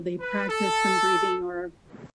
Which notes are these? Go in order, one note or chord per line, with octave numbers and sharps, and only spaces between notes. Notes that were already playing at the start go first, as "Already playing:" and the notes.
B4
A4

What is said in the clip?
They practice some breathing or